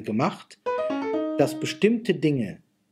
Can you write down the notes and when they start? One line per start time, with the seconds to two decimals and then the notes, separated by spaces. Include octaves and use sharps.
0.66 B4
0.78 D#5
0.90 C#4
1.02 A4
1.13 D#4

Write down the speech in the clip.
gemacht, dass bestimmte Dinge